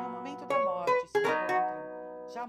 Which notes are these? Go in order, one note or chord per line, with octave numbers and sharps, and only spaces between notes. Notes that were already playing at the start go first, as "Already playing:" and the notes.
Already playing: A#2 F#3 B3
C#5
B4
G#4
F#3 B3 D#4 A#4
F#4